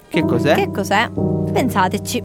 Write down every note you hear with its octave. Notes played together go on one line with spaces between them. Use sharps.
D#4
G2 D#3 F#3 E4
G2 D#3 F#3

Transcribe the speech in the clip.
che cos'è? Che cos'è? Pensateci.